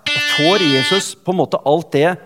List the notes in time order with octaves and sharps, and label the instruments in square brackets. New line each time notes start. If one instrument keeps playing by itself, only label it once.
[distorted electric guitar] D4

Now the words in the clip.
får Jesus på en måte alt det